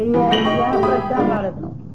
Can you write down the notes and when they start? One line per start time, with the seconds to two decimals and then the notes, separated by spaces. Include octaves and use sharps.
0.14 E3 G3 B3
0.30 C#2 A3 A#6 F7 F#7
0.45 G#4 D#5 G5 C#6
0.71 A3 G4
0.83 G4 G#4 E5 B5 D#6
1.15 G3 G#3 D4 F4